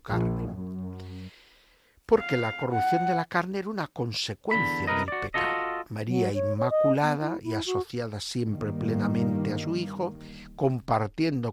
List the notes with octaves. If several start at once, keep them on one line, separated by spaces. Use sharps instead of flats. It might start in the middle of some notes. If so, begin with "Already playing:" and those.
A#1
F#2
F5
F#5
E2 D3 B5
C2 B2 A#4 B4 D#5
F#4 D5
F4 F#4 A4 D#5
F#3
C#5
C#5
D#5
B3
E4
E4
F#4
G1 G2 D#3 G3 A#3